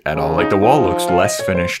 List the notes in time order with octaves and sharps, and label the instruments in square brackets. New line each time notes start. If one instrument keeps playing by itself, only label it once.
[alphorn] C#3
[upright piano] D#4
[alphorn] F3 [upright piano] D#4
[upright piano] F4
D#5
C#5
C5